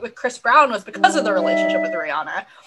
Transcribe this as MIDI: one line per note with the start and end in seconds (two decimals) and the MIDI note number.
0.96 1.94 55
0.96 1.94 63
1.39 2.01 76